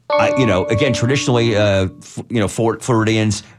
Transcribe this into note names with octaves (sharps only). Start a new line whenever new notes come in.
D4 C#6